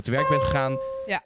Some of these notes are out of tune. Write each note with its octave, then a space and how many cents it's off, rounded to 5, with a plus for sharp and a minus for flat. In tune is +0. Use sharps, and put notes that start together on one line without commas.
C5 +30